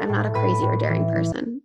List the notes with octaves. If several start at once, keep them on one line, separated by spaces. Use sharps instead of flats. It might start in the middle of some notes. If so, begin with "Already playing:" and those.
Already playing: A4
A2
A2 B4
A2
E3
E3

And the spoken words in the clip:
I'm not a crazy or daring person.